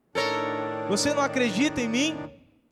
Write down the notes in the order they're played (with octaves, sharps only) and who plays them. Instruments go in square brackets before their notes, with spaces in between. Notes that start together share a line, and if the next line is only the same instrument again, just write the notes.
[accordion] A2 D#3 D4 [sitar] A4 A#4 C#5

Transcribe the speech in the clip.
Você não acredita em mim?